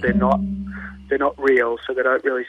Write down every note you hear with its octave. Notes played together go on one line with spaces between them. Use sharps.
C#2 G3 G#3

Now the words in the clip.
they're not they're not real, so they don't really